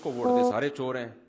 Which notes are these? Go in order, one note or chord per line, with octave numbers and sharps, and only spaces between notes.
B3